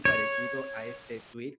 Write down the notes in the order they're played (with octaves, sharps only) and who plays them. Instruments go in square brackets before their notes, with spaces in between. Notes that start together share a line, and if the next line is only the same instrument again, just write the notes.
[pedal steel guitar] C#5